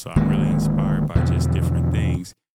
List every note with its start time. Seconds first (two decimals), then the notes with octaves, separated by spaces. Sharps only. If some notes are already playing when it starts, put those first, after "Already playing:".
0.16 D1 D#3 G#3 A#3
1.15 E2 B2 D3 F3